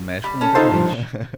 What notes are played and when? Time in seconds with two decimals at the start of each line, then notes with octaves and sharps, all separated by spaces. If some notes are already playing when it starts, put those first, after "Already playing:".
0.24 G3 B5
0.41 C#4 A4
0.55 D3 D#4 F4 A4 C5
0.72 G2 F3